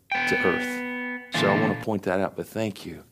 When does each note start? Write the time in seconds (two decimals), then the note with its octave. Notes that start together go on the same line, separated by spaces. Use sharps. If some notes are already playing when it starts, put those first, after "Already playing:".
0.12 B3 G5
1.34 A#2 D3 E3 F4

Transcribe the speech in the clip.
to earth. So I want to point that out, but thank you.